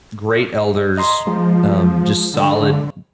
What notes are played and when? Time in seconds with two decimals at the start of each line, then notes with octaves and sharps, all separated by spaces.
0.97 D#5 A#5 C6
1.27 F3 G#3
2.34 D3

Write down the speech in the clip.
great elders, um, just solid